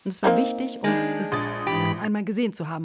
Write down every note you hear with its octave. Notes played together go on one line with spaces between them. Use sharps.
A#3 C4 D#4
D#3 G#3 D4
A#1 D#6 A6
G#2 E3 G4 B5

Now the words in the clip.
Und es war wichtig, um das einmal gesehen zu haben.